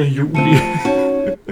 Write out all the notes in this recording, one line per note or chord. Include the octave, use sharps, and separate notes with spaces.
F3 A3 C4 A5 C#7 D#7
C#4 D#4 F#4 C#5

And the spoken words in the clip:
juli.